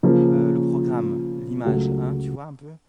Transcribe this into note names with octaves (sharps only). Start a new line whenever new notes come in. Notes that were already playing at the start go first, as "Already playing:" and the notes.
C#3 F3 A#3 C#4
C#2 C#3 F#3 A3